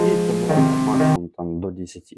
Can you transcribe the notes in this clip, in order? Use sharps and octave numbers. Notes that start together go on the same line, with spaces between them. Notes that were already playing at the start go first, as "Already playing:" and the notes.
Already playing: F3 G#3
D#3
C3
C3
D#3